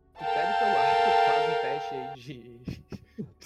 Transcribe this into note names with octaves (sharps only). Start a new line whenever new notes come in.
A4 A#4 F5 G5 A5